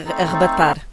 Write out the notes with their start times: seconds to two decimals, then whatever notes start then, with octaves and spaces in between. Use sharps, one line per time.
0.06 A3 C4 D#4 A4
0.34 A4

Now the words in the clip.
arrebatar.